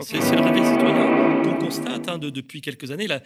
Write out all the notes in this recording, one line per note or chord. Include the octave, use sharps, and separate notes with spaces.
D#3 A3 B3 C#4 E4 G4